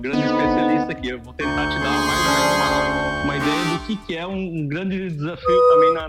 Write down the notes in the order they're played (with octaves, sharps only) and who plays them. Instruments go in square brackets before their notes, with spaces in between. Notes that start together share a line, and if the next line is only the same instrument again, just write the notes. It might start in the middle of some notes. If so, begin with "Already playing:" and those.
[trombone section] D3 C4 D#4 [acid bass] B3
[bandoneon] D2 C#6 G6 [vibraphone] D4 A#5
[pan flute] A#3 [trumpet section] G#4 C6
[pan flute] C#4 [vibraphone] C5 D5 A5
[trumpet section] A3 G4 [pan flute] D4 [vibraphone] C6 D#6
[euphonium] B4 [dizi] D#6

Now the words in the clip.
grande especialista aqui. Eu vou tentar te dar mais ou menos uma, uma ideia do que, que é um, um grande desafio também na,